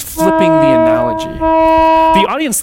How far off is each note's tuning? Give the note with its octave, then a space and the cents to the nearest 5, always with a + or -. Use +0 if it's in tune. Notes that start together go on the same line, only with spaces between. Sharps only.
E4 -45
E4 -40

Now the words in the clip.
flipping the analogy. The audience